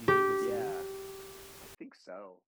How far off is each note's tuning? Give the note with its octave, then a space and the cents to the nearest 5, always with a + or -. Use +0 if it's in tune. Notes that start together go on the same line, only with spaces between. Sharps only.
G4 -15